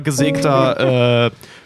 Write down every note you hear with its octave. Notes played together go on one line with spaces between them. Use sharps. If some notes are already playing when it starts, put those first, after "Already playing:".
D#3 A#3 C#4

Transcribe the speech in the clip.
gesägter